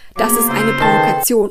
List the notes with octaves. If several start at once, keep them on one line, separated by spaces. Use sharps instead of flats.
F#3 A#3 B3 G#4 F5 D6
C#3 F4 C5 A#5 E6
D#3 G#4 A4 B4 G5 A5